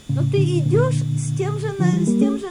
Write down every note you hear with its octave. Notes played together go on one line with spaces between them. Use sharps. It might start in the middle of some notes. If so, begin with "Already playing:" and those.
A2 C#3
A#2 D3
A#2 D3
D3 F3
E3 G3
G3 A#3
A3 C#4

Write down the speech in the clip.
Но ты идешь с тем же, с тем же